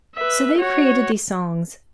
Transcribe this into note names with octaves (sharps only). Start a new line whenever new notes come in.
B4 E5
F#4 C#5